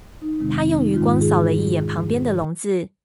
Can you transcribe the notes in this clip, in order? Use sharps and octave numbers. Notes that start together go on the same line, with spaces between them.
D#4
F2 C3 D#3 G#3 C4
C4
D#4
G#2 D#3 G#3 F4
G#4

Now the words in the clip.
他用余光扫了一眼旁边的笼子，